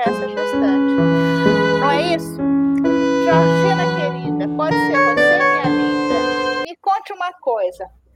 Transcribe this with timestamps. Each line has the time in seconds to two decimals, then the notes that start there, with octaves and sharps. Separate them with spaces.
0.05 G#3 C5
0.37 B4
0.53 C#4
0.68 B4
0.98 E3
1.46 G#3
1.91 E4
2.39 C#4
2.84 E4 B4
3.31 E3
3.77 F#3
4.24 D3
4.71 D3 A#4
4.94 C#5
5.16 B3 D5
5.40 C#5
5.64 D3 C5
6.10 B3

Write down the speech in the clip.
essa gestante. Não é isso? Georgina, querida, pode ser você, minha linda? Me conte uma coisa.